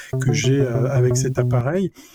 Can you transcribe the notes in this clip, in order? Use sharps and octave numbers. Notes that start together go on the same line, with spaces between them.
C3
D3
C3
B2
C3
B2
B2
C3
B2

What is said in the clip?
que j'ai euh, avec cet appareil.